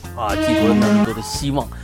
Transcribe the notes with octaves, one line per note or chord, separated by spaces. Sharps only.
D#4
G#3